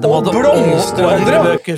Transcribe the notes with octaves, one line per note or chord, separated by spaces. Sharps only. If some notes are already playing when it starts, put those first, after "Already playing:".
Already playing: A2 A#3
F3
G#4
A4
G3 A#4
A4
A#3
G#4
B2
G#4
A4
F3 G#4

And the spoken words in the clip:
De Og hadde blomsterhandlere!